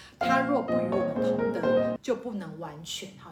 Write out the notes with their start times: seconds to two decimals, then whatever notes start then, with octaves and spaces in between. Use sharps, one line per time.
0.21 A#2 F3 C4 F5
0.68 A#2 F3 C4 D#5
0.92 C#5
1.15 A#2 G#3 C4 C5
1.39 A#4
1.63 A#2 G3 C4 C5
1.77 D#5